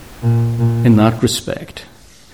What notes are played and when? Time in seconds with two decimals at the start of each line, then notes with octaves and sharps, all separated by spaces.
0.23 A#2
0.59 A#2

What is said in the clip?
in that respect.